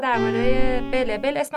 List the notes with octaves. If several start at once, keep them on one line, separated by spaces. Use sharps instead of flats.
A#2 G4
C#4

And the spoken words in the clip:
درباره بله بل اسم